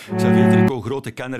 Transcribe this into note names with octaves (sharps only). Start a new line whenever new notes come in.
A2 F#3 A3